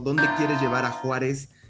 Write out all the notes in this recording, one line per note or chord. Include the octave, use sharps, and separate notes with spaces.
B3 D4 E4 F4 A#5 G6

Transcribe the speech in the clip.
dónde quieres llevar a Juárez